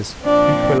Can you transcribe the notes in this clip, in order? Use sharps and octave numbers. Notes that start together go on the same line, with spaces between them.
A#2 F3 C4 D4 D5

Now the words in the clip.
ist Prequel